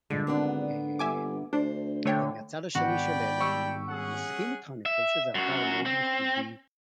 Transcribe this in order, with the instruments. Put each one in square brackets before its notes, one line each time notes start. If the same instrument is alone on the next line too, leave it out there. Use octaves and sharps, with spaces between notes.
[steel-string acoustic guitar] G2 A#2 G#3 [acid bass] D3
[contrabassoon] G#1 [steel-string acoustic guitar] A#3 B3 D4
[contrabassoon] G1 [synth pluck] E5 G#5 D6
[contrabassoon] D2 [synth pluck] D4 [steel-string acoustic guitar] C5
[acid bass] D3 [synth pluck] A3 C#5 G5
[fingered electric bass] G#2 D#3 B3 [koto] F#4 [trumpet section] D5 G5 B5
[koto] G3 [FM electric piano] C#6 E6
[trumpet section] C#4 G#4 F#5
[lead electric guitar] E5
F#2 F#4
C4